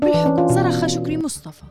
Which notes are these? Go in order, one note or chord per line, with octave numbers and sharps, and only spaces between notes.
D4
E3
C#4
F4
B2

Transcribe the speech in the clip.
بالحكم صرخ شكري مصطفى